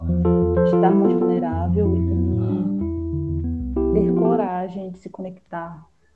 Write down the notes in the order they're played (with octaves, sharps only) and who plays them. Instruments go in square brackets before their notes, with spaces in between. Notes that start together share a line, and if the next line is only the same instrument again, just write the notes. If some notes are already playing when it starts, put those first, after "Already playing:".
Already playing: [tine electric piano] E2
F3
F3 F4 A4
E2
F3 A4 C5
F3 F4 A4
G3 E4 G4
B3 F4 A4
B3 F4 A4
B3
F2
F3
F2 E4
F2
B3
A2
G3 D4
G3
E2 E4
E2
D3
E2
B3
C2
B3 E4 G4
F3
B3
F4
B3 G4
A4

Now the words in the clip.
estar mais vulnerável e ter coragem de se conectar